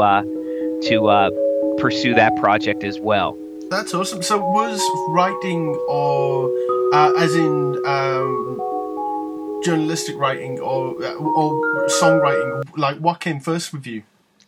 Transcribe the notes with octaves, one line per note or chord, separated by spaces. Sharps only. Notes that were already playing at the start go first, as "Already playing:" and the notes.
Already playing: D#4 F#4 B4
D#4
B4
D#4
C#5
G#4
C#5
D#4
C#5
D#4 F#5
D#4
B4
D#4
G#4
D#4
F#4
C#5
C#5
C#5 G#5
F#4
A#5
F#4
B4 C#6
B4
B4
B4
F#4
B4
F#4 D#6
F#4
B4
F#4
F#4
F#4
G#4 C#6
B4
F#5
D#4
D#4 G#5
D#4
G#4
F4
F4
B4
B4
F4
F4
D#4 A#5
A#4
F6
C#5
D#6
C#5 F6
A#4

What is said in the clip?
uh, to uh, pursue that project as well. That's awesome. So was writing or uh, as in um, journalistic writing or or songwriting like what came first with you?